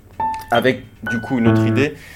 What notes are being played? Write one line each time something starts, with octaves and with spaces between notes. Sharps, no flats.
A5
G7
F#6
A2